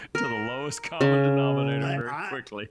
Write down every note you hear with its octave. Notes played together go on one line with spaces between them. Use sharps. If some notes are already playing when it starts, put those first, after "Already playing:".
A#4
C#3